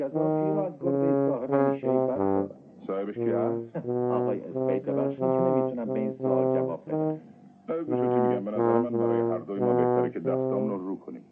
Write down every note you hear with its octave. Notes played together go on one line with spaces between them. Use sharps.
D#3
C#3
C#3
C3
G2
A#2
B2
C3
C#3
C3
C3
C3
D#3
B2
A#2
A#2
B2
C3